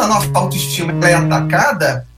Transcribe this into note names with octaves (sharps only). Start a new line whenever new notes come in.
C#3
D#3